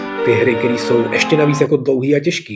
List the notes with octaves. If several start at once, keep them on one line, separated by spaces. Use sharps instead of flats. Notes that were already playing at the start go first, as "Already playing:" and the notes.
Already playing: G3 B3 D4
A#4
F#3 A3 D4 A#4
A#4
D3 F3 A3 C4 G#4